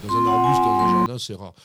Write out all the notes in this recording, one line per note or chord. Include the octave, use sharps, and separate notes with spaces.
C4 F4 C6
F#5
G#5
F#3 A#3 F4 C6